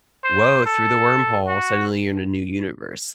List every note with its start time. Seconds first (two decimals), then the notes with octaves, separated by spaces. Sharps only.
0.24 C5
0.66 A4
1.48 F#4